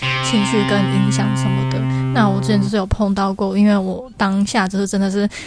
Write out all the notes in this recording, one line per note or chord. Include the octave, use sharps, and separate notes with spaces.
C3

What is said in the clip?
情绪跟影响什么的。那我之前就是有碰到过，因为我当下就是真的是